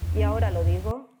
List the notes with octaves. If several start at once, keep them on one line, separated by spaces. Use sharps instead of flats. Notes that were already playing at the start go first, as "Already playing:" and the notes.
E2
C#4
F2
F#2
D#2